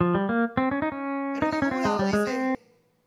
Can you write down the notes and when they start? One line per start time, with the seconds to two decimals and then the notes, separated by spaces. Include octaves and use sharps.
0.01 F3
0.15 G3
0.29 A#3
0.57 C4
0.71 C#4
0.82 D#4
0.92 C#4
1.42 D#4
1.53 D#4
1.62 C#4
1.71 C4
1.85 G#3
1.99 G3
2.13 G#3
2.27 C4